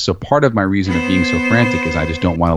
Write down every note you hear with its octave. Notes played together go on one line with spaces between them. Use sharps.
B3 C5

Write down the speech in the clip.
So part of my reason of being so frantic is I just don't want to